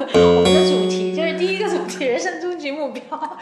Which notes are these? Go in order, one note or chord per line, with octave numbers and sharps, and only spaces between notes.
F2
F#3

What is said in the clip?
我们的主题，就是第一个主题，人生终极目标，